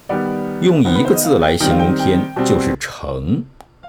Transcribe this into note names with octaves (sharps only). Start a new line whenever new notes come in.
D#3 G3 B3 D5
D#3 B3 C5
B4
C5
D#5
F5
G5
D#3 G3 C4 G5
F5
G5
G5
B2 G3 C4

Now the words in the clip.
用一个字来形容天，就是诚。